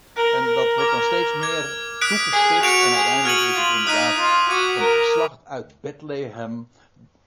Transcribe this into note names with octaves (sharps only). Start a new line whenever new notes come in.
A#4 F#6 D7 F#7
A#4
D6 F6 G#6
D6 F6 G#6
D#6 F#6 B6 D7
G#4
F#4 F#6 D7 F7
G#4
F#4 F6 G#6 D#7 F#7
F4
D#4 D#6 F#6 B6 D#7 F#7
F4
F#4 D6 G#6 D#7 F#7
A#4
G#6 B6